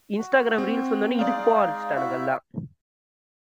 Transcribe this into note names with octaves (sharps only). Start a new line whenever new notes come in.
F#4
C4
G#3 D#4 G#4 D5 F5
E4 F#4 E5